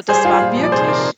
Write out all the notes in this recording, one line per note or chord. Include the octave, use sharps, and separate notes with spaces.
G3 G#4 C5
G3 F4 G#4
A#2
F3
D5
C3 G#4 C5
D#3 A#4 D5